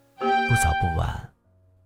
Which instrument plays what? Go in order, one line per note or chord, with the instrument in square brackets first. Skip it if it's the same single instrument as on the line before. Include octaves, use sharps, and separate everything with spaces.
[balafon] A#3 G4 C5 [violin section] G5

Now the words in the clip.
不早不晚，